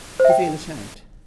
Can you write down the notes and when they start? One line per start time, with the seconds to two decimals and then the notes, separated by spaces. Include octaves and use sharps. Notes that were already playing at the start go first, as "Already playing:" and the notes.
0.20 C5
0.25 E5
0.30 G5